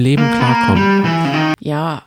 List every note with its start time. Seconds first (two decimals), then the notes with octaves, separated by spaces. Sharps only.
0.18 A#3
0.40 B3
0.47 A#3
0.76 G3
1.05 E3
1.25 C#3
1.34 D#3